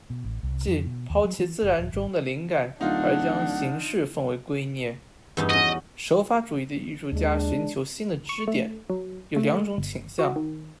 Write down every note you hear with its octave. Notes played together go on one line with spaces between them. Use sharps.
B2
A1
C2
F2
B2
D#2
F#3
E3
F#1
D#1
G#1
D1 D4 D#4 F4 F#5
E2 G2 D#4
C#4 F#4 D#5
D#2 G#3 D4
C#6
A3
F#3
A3
G1
F#4
D#3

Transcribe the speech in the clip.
即抛弃自然中的灵感，而将形式奉为圭臬。手法主义的艺术家寻求新的支点，有两种倾向。